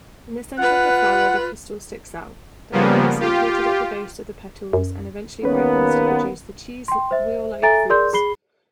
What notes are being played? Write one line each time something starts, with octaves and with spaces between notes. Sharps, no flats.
F4 B4 F#5
C#3 F3 G3 A#3 B3
F4 G4
F#2
D#2 A#3 B3 C#4 B4 C#5
G5 C6
C5 E5
A4 E5 G#5 A#5 A6 D7
G#4 A#4 D5 C6 G6
G#4 B5 C7 G7